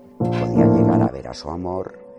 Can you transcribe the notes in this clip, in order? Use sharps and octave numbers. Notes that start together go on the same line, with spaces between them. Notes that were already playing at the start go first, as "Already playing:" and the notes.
A#1
A2 F3 A#3 D4